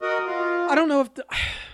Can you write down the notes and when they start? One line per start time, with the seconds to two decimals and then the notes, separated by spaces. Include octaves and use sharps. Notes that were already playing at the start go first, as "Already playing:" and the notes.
0.02 F#4 A#4 D#5
0.26 F4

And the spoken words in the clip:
I don't know if the,